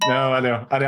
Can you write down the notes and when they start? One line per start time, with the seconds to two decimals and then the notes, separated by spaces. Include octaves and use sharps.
0.02 D#5 A5 B5